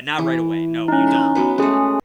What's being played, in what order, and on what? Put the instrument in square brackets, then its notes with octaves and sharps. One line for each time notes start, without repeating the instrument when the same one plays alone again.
[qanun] E3
[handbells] C#4 D#4
[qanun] F#3 B3 B4
[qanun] G#3 A3 [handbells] C#4 G#4